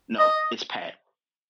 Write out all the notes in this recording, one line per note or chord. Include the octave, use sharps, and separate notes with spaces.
D#5